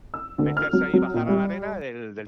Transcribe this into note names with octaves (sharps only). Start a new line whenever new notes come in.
E6
D2
F6
F#3
F#3
A#2
G3